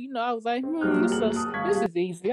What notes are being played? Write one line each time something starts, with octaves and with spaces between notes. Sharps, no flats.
C4
A#1 F#3 G3 F6 F#6
F#1 G#4 F#7
A5 D#6
G#1 F5 C#6 G#6 B6
G3 F4 G#4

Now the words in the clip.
You know, I was like, hmm, this is this is easy.